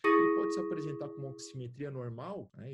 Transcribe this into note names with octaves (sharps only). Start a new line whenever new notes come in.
E4 G#4 C#6 D#6 A#6 D#7